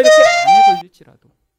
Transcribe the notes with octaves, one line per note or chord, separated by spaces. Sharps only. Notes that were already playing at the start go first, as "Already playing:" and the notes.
D#5
F5
G5